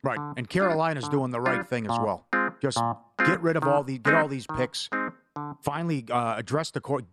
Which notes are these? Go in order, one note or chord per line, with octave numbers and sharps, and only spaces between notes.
D3
G3 D4 F4
D3
G3 D4 F4
A#2
G#3 C4 F4
A#2
G#3 C4 F4
D#3
G#3 C4 D#4
D#3
G#3 C4 D#4
D3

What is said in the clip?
Right. And Carolina's doing the right thing as well. Just get rid of all the get all these picks. Finally, uh, address the court.